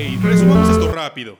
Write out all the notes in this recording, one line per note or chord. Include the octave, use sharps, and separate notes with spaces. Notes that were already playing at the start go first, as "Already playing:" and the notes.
Already playing: A2
F#3
F3 G#3
F3 G3
E2 A3